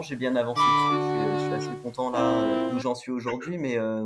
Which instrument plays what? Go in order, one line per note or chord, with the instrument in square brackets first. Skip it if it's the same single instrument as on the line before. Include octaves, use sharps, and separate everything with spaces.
[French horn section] D3 [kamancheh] B5 D6
[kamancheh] F#4
[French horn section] A#2 E4 [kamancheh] C4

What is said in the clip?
j'ai bien avancé dessus. Je suis, je suis assez content là d'où j'en suis aujourd'hui, mais